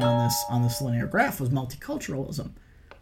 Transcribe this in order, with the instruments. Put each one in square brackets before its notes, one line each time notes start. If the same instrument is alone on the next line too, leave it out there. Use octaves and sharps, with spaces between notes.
[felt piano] D5 E6 [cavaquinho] G#5 A#5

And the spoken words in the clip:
on this on this linear graph was multiculturalism,